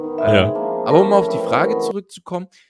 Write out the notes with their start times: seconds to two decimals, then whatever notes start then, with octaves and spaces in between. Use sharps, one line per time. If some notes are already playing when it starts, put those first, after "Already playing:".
Already playing: D#3 B3 D#4
0.18 G#3 C4 E4 G#4 E5
0.55 F3 A#3 D4
0.91 F3 A3 C#4 E4 A#4
1.27 E3 G3 C4 E4
1.63 C#3 F#3 B3 A#4